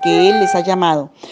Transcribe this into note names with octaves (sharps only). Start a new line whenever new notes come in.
G5
G#4
F#5
G5